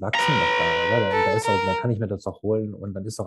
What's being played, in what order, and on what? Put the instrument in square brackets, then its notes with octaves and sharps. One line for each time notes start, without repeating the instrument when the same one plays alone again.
[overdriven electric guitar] B4 A#5
[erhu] A4
A#4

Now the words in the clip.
wachsen doch da. Da, da ist doch, da kann ich mir das doch holen und dann ist doch